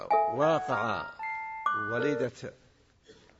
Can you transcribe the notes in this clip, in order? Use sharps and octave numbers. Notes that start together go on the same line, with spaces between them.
A4 E5 G#5
F#5 G#6
A#5 F6
A5 C7
D6 F#6
A4 A#4 D5